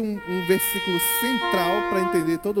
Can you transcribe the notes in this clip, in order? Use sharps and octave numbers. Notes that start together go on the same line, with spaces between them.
A#4
F4